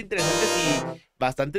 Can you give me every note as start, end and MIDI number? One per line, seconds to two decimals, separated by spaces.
0.19 0.57 43
0.19 0.78 58
0.19 0.78 63
0.19 0.57 65
0.63 0.89 41
0.63 0.89 48
0.63 0.89 52